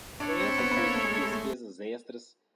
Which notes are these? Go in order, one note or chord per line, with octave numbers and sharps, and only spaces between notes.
D4 E4 A4 C#5
C4
B3
B3
A#3
A3
G#3
A3
G#3
A3